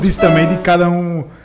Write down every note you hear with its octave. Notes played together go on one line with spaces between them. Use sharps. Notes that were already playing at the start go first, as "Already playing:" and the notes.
F#3 D4 E5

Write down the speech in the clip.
disso também de cada um